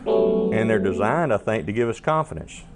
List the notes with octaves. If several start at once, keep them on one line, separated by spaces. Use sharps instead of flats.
F#3 G3 A3 B3 C#4